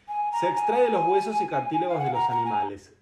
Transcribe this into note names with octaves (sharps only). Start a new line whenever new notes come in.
G#5
A#5
G#5
F5
F#5
A#5
A#5
G#5